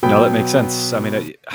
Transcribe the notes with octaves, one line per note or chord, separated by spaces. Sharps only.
B2 F#3 B3 G5 B5 D7